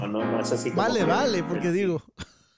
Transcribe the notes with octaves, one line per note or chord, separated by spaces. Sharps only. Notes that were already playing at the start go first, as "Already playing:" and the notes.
A#2 G#3 C4 D#4
C#2 C#3 F#3 A#3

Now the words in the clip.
no, no, no es así como Vale, que- vale, porque digo,